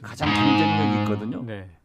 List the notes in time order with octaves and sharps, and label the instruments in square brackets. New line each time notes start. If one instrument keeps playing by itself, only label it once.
[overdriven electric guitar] E2 G#2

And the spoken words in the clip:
가장 경쟁력이 있거든요. 네.